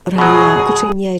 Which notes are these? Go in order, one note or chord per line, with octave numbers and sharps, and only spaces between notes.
B2 F#3 G#4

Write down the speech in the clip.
Рая кычения